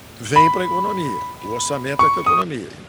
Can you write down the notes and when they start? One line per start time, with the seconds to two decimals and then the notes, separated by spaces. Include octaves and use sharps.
0.36 B5
1.99 C#6
2.26 D#6